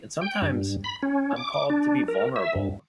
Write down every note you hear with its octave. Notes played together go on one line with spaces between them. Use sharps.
G5
G2
B5
C#4
D6
D4
A#4
E5
G2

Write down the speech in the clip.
And sometimes I'm called to be vulnerable.